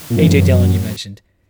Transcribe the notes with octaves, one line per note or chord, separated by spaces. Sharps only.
A#2
F#2
E3
F#2